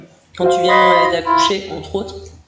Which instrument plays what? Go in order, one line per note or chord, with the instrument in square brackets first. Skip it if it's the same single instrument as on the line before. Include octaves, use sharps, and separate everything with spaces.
[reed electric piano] F#4 C5 F5
[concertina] D#5 B5 C6
E4 F4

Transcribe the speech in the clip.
quand tu viens d'accoucher, entre autres